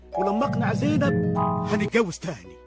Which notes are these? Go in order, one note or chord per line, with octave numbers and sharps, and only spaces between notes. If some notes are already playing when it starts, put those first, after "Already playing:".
C#5 D5 E5 F#5 G#5
A2 C3 D#3 F#3 G3 A3
G2 B2 E3 F3 A3
F3 D#4 G#4 A6
E5 G5 G#5 B5 C6 D#6
G#4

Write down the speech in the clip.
ولما أقنع زينب هنتجوز تاني.